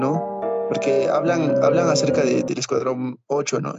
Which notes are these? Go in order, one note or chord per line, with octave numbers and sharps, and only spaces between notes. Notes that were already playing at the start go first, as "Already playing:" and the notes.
Already playing: G3 A#3 G#5
G3 F5
A#3 E5
G3 E5
C#5
E4
C3 C5
C#5
G3
A#4
C5
G3
C#5
E2 C5